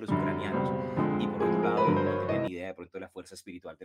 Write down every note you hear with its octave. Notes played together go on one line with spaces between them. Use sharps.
F#2 D3 G3
C#2 B2 G3 C4
F2 D3 F3 G#3 C4
A2 F3 G#3 C4 G#4
A#4
B4
G2 D3 F#3 A#4
C5
C#5
C3 E3 D#5